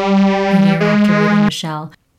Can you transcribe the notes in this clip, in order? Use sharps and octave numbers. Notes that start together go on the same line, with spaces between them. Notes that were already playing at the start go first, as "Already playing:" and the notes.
Already playing: G3
G#3